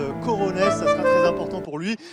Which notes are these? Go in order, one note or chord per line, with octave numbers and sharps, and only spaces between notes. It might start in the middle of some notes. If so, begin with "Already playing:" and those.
Already playing: A2 A#3
E3
D4
D5
A2 E5
D5
D4
C5
G3